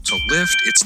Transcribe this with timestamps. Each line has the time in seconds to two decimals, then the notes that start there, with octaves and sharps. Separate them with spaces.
0.08 D7 G7
0.29 G6
0.50 D7 G7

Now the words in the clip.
to lift. It's